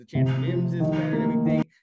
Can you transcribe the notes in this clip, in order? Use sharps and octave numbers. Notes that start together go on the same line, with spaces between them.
C3
F3
D#3
A#3
D#3